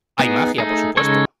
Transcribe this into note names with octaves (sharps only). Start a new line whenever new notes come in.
B3 D#4 G#4
A3 D#4 G#4
C#3 G#3 D#4 A4 C#5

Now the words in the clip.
Hay magia, por supuesto.